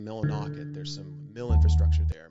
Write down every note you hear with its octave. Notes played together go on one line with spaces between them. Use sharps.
D3
D#2